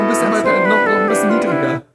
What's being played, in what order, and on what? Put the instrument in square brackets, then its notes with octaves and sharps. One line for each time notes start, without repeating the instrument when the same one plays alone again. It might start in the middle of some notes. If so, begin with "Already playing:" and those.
Already playing: [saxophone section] B2 B3 E4 A4
[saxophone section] C3 E3 B3 D4 [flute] C5
[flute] B4
A4
[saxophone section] C3 E3 B3 D4 [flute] G4
[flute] F4
F4
E4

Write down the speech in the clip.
ein bisschen Ernsthaft? weiter, noch, noch ein bisschen niedriger.